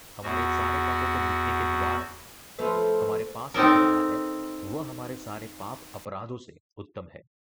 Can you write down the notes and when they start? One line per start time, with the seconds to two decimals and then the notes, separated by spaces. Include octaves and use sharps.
0.23 E2 F#4
2.59 F3 A3 B4
3.54 C4 D#4 A4 A#4